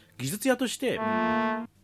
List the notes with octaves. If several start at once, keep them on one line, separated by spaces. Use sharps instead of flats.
A3 A#3 F4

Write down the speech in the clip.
技術屋としてうん